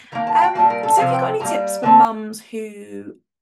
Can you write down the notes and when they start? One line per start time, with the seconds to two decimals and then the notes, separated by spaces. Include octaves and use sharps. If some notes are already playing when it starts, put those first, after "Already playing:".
0.12 D#3 A#3 A#5
0.27 A5
0.41 G5
0.55 A#2 G3 A#3 A5
0.70 A#4
0.83 A4
0.97 C3 F3 C4 F5
1.12 G5
1.40 A#2 G3 A#3 A#5
1.83 D3 A3 C4 A5